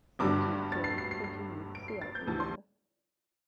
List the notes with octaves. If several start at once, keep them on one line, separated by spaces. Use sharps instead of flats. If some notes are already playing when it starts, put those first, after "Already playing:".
G1 G2 D3 F#3 D6
A6
C7
C7
C7
C7
D7
C7
A6
G6
D2 C3 E3 A5
C6